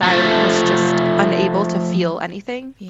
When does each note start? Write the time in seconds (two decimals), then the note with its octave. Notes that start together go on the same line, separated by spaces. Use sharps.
0.03 F3 A3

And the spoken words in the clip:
I was just unable to feel anything. Yeah.